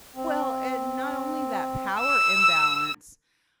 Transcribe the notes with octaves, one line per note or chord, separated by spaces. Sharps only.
C4
E6